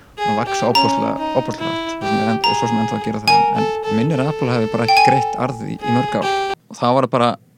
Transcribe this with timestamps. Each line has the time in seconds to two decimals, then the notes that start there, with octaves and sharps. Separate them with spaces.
0.18 G#4
0.46 G4
0.75 C#4 A#5
1.17 D#4
1.59 E4
2.02 G4
2.44 G#4 A#5
3.28 A#4 G#5
3.56 A4
3.84 A4
4.12 A4
4.88 G5
4.97 G#5
5.80 G#4
6.22 G4